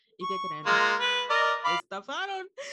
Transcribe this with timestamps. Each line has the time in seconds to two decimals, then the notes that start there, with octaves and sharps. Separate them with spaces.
0.23 C#6
0.66 G#3 A#3 F4
1.00 B4
1.30 A#4 D5 D#5
1.65 F5 B5 D6